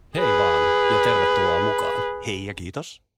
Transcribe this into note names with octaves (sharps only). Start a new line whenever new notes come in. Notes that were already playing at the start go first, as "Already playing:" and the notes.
G#4 B4